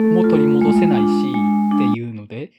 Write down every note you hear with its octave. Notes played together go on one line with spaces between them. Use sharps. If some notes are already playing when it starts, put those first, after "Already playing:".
Already playing: A3 A4
F4
G#3
D4
G#3
D4